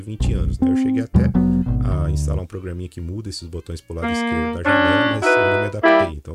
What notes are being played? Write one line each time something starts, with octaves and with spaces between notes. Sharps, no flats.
F#1 B1
C4
D#2 B2 F#3 G#3
F1 F#3 B3
G#1 B2
D2
A#3
C#4 D4
D#4 E4 F#4 B4
G3 A#3 E4